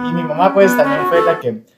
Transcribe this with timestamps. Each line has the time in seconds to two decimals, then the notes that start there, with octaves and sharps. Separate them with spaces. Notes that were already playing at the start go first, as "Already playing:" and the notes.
Already playing: B3
0.35 C#4
0.59 B3
0.83 C#4
0.98 F#4
1.13 A4